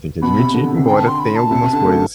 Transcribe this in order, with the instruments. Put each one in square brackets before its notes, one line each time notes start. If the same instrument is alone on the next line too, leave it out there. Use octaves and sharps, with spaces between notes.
[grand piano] B2 [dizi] B5
[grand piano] C3
D3
C3
[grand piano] D3 [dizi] G5
[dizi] A5
C6
B5
A5
[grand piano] C3
C3
D3
A3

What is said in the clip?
tem que admitir, embora tenha algumas coisas